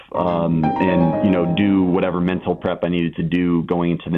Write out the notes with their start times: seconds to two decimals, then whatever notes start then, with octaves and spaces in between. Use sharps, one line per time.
0.15 G#2 A#5
0.31 G3
0.47 G#2
0.63 C4 G5
0.76 A#5
0.80 C4
0.88 C#5
0.96 G3 G#5
1.12 G#2 D#5
1.29 C4
1.45 G#2